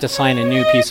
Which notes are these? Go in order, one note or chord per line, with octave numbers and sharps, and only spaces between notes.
C#5
D#5